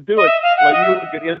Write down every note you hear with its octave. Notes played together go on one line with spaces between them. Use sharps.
D#5
E5
F5
F#5
D#5
E5